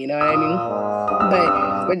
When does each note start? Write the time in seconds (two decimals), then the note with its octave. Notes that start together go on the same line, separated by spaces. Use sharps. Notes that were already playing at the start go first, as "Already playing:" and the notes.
0.21 E6
0.28 A#2 D#6
0.68 G#2
1.08 G2 D#6
1.20 E6
1.33 D#6
1.46 G2 E6
1.56 D#6
1.63 E6